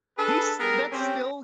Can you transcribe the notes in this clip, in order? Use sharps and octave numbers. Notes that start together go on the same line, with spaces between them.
D4 G#4 A4 B4
G3 B3 G#4 A#4
C4 C#4 G4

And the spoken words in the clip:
He's that's still